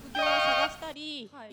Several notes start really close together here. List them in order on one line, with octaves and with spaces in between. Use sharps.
G5 D#5 C#6 F5